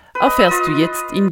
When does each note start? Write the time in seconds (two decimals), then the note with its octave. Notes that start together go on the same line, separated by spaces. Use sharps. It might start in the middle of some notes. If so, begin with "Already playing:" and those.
0.15 B4
0.27 D#5
0.39 D#5
0.51 F4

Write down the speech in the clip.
erfährst du jetzt in